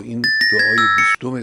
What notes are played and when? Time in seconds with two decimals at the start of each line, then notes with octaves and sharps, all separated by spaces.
0.24 A6
0.41 A#6
0.59 G#6
0.78 E6
0.98 C#7